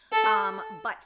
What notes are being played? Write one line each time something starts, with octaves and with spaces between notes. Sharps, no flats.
A4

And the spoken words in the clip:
Um, but